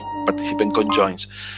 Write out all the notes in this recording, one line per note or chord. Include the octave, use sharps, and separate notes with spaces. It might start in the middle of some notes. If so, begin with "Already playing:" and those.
Already playing: A#5
D4
C6 D#6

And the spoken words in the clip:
participen con joins.